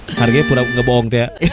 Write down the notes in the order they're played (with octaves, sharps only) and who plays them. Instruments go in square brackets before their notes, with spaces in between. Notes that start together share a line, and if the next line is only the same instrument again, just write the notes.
[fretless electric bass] A#3 [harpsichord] G4 [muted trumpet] D5